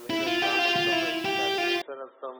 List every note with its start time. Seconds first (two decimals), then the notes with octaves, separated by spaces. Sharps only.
0.10 E4
0.27 F4
0.42 G4
0.59 F4
0.76 F4
0.92 E4
1.25 G4
1.58 F4